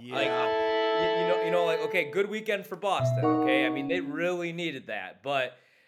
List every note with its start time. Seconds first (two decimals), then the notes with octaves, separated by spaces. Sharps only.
0.14 E4 A4
2.99 B2 E5
3.22 D#4 A#4 D#5 F#5 C#6
3.78 C#4